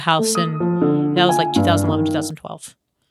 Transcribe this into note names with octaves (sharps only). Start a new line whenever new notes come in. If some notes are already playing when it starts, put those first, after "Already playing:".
A3
D#6
F3
D3
F4
G#5
G2
D#3